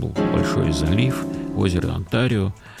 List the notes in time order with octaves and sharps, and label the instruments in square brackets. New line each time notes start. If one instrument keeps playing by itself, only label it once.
[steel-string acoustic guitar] D#3 F3 F#3 G#3 C#4 E4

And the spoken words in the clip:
был большой залив, озеро Онтарио,